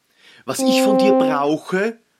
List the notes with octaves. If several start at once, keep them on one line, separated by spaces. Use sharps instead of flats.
C4